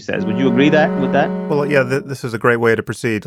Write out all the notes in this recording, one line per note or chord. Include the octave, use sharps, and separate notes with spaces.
F#3 G#3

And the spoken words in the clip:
says. Would you agree that with that? Well, yeah, th- this is a great way to proceed.